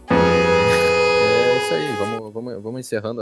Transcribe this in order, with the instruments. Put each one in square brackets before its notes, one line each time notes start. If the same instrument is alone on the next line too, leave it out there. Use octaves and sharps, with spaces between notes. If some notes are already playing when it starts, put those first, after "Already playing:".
[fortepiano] F2 [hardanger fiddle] G#4 [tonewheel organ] B4